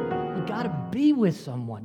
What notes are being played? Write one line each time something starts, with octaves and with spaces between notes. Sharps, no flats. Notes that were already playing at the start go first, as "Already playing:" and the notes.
Already playing: D#2 C#3 F3 B3 G#4 A#4 B4
D#2 F#4
C#3 F3
F2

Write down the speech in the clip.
You got to be with someone.